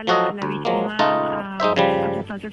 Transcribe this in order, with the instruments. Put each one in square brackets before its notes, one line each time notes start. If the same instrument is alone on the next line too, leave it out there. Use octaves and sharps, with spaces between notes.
[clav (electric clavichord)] F3 F#3 F#4 A4 D#5
D2
F3 F#3 G#3 A#3
C#2 A3 D#4 F4 D#5 A5
G#3 D#4 C5 E5
C#3 F3 G3